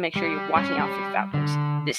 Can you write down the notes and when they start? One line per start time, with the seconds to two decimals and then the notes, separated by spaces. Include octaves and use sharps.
0.16 G3
0.56 C#4
0.79 G3
1.34 D3